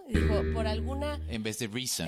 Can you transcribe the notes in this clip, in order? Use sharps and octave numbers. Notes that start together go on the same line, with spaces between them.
D#2